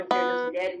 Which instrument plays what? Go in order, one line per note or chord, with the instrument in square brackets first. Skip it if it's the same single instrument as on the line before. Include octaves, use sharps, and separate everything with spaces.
[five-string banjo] B3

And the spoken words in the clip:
dizer das mulheres,